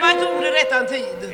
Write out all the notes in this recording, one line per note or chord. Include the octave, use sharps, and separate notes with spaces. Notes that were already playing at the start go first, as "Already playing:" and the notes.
Already playing: F4
B4
C5
C5
C5
B4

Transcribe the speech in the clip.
Vad tog det rättan tid?